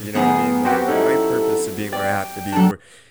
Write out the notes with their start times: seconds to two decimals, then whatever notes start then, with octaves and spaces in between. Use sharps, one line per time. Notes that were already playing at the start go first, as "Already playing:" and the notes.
0.15 F#2 D#3 B3 G#4
0.65 C4 F#4 G4
0.88 C#4 D#4 E4 A4
1.93 D5 G5
2.53 F#3 D4 A4 A5